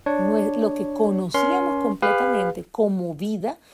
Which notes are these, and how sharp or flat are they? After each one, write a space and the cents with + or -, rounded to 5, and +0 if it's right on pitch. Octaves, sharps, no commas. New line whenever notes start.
D4 +0 C#5 +0
C#4 +20 A#4 +45 C6 +5
G4 +45 B4 +15 F5 +15